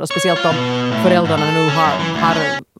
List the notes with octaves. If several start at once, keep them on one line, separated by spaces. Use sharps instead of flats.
C#5
F4
B2
A2
G#2
A4
C#4
F#2
E3
D2
C#4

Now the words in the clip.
Och speciellt om föräldrarna nu har, har